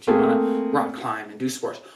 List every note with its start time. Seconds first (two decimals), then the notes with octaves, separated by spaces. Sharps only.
0.07 A3 A#3 C4 G#4